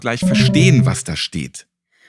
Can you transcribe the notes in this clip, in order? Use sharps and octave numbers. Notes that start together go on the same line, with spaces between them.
F#3
G#3
C3
G3
C3